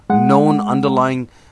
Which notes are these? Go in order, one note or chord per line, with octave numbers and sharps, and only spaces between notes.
G#3 F#5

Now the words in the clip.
known underlying